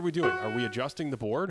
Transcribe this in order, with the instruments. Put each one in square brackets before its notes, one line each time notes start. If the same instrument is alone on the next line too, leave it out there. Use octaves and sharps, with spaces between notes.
[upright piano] F#4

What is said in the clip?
we doing? Are we adjusting the board?